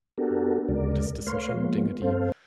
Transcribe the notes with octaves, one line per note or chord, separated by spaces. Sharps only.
B3 D4 F#4 G4 A4 A#4
D2 C#3 G#3 A#4 D5
A3 A#4 B4 C#5 F5 C6
F3 G#3 A#3 B3
G2 C4 A4 C5 F5